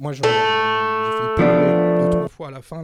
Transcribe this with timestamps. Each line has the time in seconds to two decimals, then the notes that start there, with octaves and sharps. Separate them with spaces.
0.23 A3
1.39 F3 B3 D4